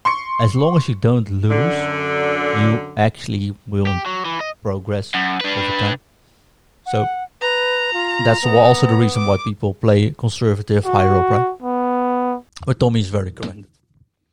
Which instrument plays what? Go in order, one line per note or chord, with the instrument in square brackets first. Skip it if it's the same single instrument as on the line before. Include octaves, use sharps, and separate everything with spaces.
[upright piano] C6 C#6 C#7
[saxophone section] F#2 D3
[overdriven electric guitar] G4
F#3
E3
D#5
F#2
D4 B4
[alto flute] F#5
[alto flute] B4 [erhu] A#5
[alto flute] F4
B3
[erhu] D6
[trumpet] F#4
B3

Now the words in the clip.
as long as you don't lose, you actually will progress over time. So that's also the reason why people play conservative higher up, right? But Tommy is very correct.